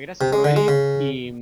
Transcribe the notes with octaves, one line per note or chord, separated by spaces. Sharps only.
C3
G#3
D3
G#3
C#3